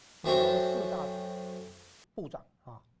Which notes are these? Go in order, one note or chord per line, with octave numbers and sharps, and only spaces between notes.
F#2 A3 C4 D4 C#6